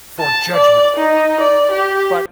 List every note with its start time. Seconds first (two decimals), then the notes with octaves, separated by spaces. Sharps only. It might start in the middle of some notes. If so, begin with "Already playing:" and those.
0.20 A5
0.54 D5
0.96 D#4
1.41 D5
1.71 G4